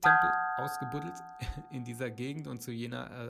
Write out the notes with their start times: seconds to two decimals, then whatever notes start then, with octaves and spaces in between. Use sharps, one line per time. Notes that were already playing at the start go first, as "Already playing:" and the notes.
0.04 F#5 A5 D#6 F6 G6 G#6